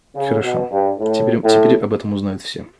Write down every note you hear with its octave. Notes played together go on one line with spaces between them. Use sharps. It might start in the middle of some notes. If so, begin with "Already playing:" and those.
C#3
B2
G2
A2
A2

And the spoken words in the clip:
Хорошо. Теперь, теперь об этом узнают все.